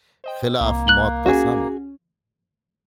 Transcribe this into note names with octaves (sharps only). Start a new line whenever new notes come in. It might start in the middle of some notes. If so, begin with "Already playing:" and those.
C5 D#5 G5
C2 A#3
F#6 F#7 G7
C#4 F#4 G#4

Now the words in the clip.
खिलाफ मौत का सामा।